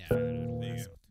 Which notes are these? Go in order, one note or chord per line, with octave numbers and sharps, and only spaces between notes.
A#2 D#3 A#3 B4